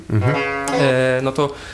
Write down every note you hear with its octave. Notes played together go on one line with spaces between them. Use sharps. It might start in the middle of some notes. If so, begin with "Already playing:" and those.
B2
C#3
C#4
B3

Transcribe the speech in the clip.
Mhm. E, no to